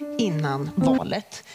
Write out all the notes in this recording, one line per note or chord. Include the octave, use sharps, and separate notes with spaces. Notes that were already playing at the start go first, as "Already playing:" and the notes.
Already playing: D4
C4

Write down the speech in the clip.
innan valet.